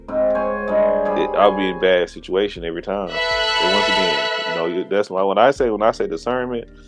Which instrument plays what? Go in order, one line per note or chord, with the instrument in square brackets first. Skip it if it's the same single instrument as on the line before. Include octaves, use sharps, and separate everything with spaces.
[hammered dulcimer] G#2 C4
C5 C#5 G#5
G2 G#3
G3 G#4 B5
G#5
[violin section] A4 B4 E5 F#6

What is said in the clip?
it, I'll be in bad situation every time. And once again, you know, that's why when I say when I say discernment,